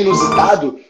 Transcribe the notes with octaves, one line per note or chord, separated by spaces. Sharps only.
D#2 D#3 A3 C6
D6
D6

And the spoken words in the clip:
inusitado,